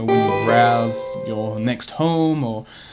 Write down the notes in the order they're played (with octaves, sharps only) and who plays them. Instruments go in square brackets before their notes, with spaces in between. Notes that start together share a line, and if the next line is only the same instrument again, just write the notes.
[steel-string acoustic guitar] G4
D#3
B4
A3
C5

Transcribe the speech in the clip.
know when you browse your next home or